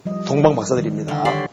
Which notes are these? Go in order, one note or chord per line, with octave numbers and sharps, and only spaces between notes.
F3 G3 D#5
E4
D#3
D3
G4 C#5 D5 B5 C6